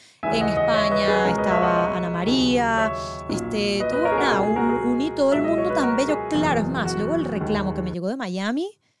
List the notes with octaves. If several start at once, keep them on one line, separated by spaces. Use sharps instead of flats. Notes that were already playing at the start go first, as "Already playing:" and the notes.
D#2 C#3 E3 G#3 E5 G#5
D#5 F#5
D#5 F#5
C#5 E5
B4 D#5
G#4 B4
C#2 B2 G#3 A#4 C#5
B4 D#5
C#5 E5
D#5 F#5
D#5 F#5
D#2 C#3 F#3
C#5 E5
B1 A#2 F#3
B4 D#5
B4 D#5
A#4 C#5
G#4
F#4 A#4
C#2 B2 G#3 G#4
G#4
F#4 A#4
G#4
C#2 B2 F#3 E5
D#5
C#5
B4
F#4 A#4
G#4
F#1 E2 B2
F#4
D#2 D#3 G#3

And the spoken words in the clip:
En España estaba Ana María. Este, tuvo, nada, uní todo el mundo tan bello. Claro, es más, luego el reclamo que me llegó de Miami,